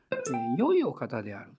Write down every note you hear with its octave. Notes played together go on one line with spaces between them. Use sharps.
C5
B4
A4
G5